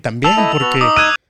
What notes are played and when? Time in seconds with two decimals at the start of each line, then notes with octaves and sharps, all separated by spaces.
0.24 A5 E6 F7
0.37 A3 E4 D#5
0.61 B3 F#4
0.81 D#4 D6 D#6
0.96 E6 F#6 G#6 D#7